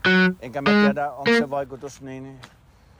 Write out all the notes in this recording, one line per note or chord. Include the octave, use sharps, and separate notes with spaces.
F#3
G#3
A#3